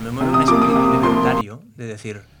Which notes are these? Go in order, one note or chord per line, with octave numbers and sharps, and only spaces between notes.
C3
D#6
F3 A#3 D6
D#6
C3
F3 A#3 C6